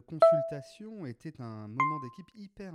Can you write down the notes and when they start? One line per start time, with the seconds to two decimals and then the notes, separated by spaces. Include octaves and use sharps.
0.22 E5
1.80 C6